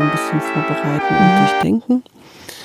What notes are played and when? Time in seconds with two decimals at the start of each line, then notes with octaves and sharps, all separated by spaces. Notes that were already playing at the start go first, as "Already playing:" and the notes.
Already playing: A3 C#4 E4 G4 D#5
0.45 E5
0.99 A#3 D4 G4 G5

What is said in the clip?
ein bisschen vorbereiten und mhm. durchdenken.